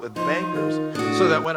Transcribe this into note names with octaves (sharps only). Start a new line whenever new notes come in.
F3 D#4 C6
D#3 F4
A2 D4 F#4 D#6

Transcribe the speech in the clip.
with bankers so that when